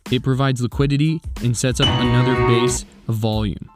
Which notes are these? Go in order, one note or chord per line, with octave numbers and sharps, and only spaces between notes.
B2 D#4 F#7
F#4